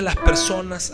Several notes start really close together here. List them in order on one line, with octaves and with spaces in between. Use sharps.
D5 E4 F#5